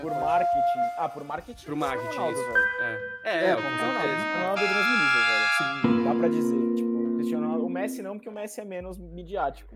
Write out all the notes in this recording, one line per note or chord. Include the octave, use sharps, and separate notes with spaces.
F5
B4
G6
D#4
F5 G#5 D6 E6
A#3 C4 F4 A#4 B4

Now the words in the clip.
Por marketing. Ah, por marketing. Por marketing, Ronaldo, isso. velho. É. É, é com certeza. O Ronaldo é do mesmo nível, velho. Sim. Dá pra dizer, tipo, Cristiano Ronaldo, o Messi não, porque o Messi é menos midiático,